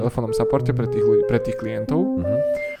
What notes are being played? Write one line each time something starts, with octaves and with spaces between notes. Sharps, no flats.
A4
B2
G#4
C5
C4
D5
C7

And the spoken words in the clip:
telefónnom supporte pre tých, ľudí, pre tých klientov, mm-hmm.